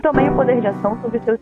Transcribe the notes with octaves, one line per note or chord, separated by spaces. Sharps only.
C3 D#3 F#3 B3 F#4 G4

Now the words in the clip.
também o poder de ação sobre seus